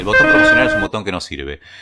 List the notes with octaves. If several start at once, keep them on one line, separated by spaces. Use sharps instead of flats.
C5
D#4
D#4